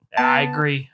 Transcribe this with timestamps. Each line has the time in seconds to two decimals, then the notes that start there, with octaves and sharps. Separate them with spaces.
0.17 B3 A5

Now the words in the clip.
I agree.